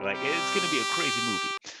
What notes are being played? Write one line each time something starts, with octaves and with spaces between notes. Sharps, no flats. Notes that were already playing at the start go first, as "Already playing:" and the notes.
Already playing: C3 G3
G4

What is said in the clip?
Like it's going to be a crazy movie.